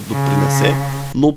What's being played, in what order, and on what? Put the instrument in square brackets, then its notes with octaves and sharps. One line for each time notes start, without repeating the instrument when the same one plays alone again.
[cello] C#3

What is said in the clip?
допринесе, но